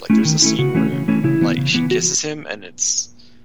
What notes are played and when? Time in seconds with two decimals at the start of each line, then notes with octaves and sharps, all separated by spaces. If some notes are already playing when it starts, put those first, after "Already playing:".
0.10 A3 C#4 E4
0.25 D#3
0.42 A3 C#4 E4
0.59 C#3 F#4
0.75 E3 A3 C#4
0.92 C#3
1.08 E3 A3 C#4
1.24 C#3 E4
1.41 E3 B3
1.58 C#3
1.74 E3 B3
1.91 F#4